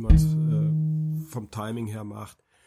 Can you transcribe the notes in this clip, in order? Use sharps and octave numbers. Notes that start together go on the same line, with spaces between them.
D#3